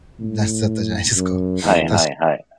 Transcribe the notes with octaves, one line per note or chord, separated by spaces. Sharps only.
A2
F#2
E2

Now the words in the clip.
脱出だったじゃないですか。はいはいはい。